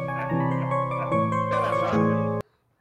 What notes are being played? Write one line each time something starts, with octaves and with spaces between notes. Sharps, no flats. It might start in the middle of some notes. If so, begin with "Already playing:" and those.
Already playing: C3 E3 C#5 D5 C#6 D6
G#5
A5
C3 E3 A#5
B5
C5 C6
C#5 C#6
D5 D6
A2 E3 C#5 C#6
C5 C6
D5 D6
C#5 C#6
A2 E3 G#4 G#5